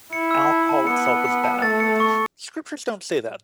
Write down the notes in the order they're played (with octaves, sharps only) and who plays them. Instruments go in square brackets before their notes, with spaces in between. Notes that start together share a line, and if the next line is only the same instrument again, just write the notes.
[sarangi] E4 [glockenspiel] C#7
[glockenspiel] E6
A5
A5
[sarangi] B3 [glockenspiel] C#7
[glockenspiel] C#7
C#7
A5
[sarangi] A3 [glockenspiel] A6
[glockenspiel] C#7
C#6